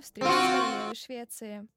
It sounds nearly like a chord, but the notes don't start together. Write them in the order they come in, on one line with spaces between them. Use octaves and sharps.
C4 F4 F#4